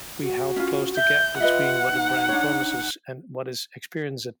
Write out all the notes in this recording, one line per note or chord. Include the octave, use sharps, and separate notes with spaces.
F#4
C#4 F4
E5 G6
F4 B4 D#5 E5 F#5
D#4
D4 C#5